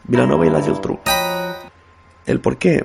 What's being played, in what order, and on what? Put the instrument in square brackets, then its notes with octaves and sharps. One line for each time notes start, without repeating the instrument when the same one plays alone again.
[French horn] G2 [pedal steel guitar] E4 A#5 C6
[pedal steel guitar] F3 F#4 A#5 [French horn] C#5 [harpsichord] D#5 G5 B5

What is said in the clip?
Vilanova y la Geltrú. ¿El por qué?